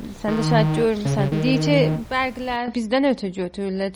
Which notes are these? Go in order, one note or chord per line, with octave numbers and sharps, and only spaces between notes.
D#3
C#3
C#3
D#3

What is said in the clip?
Sən də şahid görmüsən. Deyir ki, bərqlər bizdən ötü götürürlər.